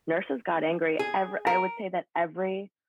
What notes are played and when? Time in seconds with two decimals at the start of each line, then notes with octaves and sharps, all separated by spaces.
0.99 G#4
1.47 A#4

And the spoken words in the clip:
Nurses got angry. Every, I would say that every